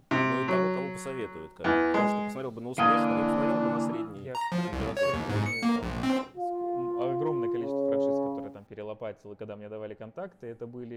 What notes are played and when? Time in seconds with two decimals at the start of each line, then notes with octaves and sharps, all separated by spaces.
0.11 C3
0.48 F#3
1.64 E2
1.94 G#3
2.78 D3 E3 A#3 D4 D#5 F5 D#6 G#6
4.35 A#5
4.52 F3
4.73 C2
4.97 C#5
5.14 D#2
5.29 G#2
5.46 C#7
5.63 A#3
5.82 A#1
6.03 C4
6.37 F4
7.60 C#3